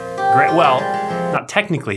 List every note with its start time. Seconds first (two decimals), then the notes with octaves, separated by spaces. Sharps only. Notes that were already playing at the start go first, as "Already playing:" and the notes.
Already playing: F2 A#2 F3
0.18 G4
0.48 F4
0.63 G#3
0.78 G3
0.94 G#3
1.08 F2 C3 F3